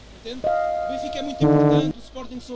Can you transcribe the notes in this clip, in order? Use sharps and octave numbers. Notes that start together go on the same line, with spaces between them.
D#5 F5
D3 D#3 D#4